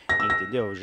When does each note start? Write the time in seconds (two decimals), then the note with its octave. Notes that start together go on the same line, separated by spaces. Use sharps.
0.09 A#6
0.20 E6
0.30 A#6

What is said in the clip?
entendeu?